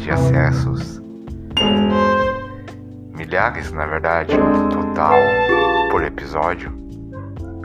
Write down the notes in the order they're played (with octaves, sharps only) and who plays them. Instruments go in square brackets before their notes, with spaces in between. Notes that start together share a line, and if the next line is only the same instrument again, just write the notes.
[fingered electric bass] D#1 G2 C3 [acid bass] E3
[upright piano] E1 F7
[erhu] C5
[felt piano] G#3 C4 D4 [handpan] A4
[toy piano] B4 F#5 [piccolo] A5
[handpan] F4 [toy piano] G4 G#4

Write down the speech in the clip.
de acessos. Milhares, na verdade, num total por episódio.